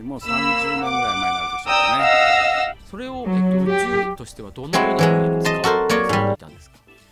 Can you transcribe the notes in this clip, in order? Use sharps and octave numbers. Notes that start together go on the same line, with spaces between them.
A#3 B5 E6
F#5 D6
D5 G5 A#5 D#6 E6
D#5 F5 F#5 E6 A#6
F#3
G4
F#3 G#3 C4 E4 F#4
E3 F#3 G#3
D#5 A5 C6
F#4 A4 A#4 C5
F#3 A#3 C#5 D5
G#2 G3